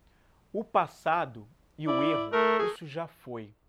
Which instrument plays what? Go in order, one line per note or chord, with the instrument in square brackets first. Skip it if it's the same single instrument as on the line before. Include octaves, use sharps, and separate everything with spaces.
[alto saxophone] E4 [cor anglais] D5
[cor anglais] A3 [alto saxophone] A#4
[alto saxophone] G#4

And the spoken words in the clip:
O passado e o erro, isso já foi.